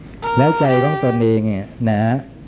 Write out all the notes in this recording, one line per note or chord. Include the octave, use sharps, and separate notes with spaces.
A#4
G4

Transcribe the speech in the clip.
แล้วใจของตนเองเนี่ยนะ